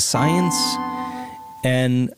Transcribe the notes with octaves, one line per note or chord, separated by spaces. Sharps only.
F2 D3 B3 A5 C6 C#6